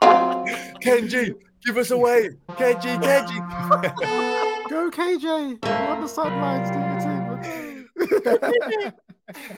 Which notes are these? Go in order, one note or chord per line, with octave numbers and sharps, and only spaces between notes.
F#3 C4 F4
F3
B3 A4
F2 A3 A#3
C2 F#3 G3 F4 A#4 B5